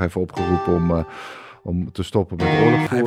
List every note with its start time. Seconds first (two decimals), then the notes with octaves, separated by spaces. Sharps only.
0.36 G4 A5
2.40 D#3 A#3 F#4